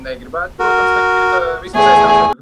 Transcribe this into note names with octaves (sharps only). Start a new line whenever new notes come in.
F#4 A#4
E2 A3 G#4 G#5